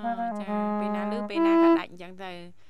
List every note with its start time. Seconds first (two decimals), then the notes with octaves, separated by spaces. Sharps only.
0.02 A#3
0.16 A#3
0.31 G#3
0.45 G#3
1.33 E4